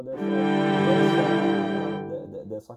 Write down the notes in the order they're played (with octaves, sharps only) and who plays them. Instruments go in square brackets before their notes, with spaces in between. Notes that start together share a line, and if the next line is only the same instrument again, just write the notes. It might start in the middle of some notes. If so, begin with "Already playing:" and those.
[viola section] D3 E3 G3 G5